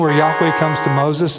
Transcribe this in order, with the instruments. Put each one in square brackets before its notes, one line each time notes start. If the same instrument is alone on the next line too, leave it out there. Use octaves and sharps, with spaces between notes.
[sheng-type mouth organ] G#4 A#4 C#5 F#5 G#5 C6